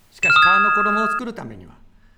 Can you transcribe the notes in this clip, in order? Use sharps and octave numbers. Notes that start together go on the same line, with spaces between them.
E7
F6
D#6
G#6